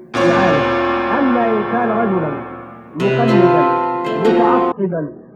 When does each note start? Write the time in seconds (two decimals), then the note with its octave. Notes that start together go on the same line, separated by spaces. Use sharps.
0.14 D2 A#2 C4 C#5
3.00 C3 B4
3.28 C4 F4 B4 A5
4.04 A3 C5
4.25 F3 C4 F#4 A#5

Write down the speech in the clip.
بعالم. أما إن كان رجلا مقلدا متعصبا